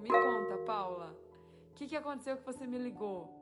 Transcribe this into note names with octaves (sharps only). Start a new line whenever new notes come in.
F#4 A#4 F5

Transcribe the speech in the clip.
Me conta, Paula. O que, que aconteceu que você me ligou?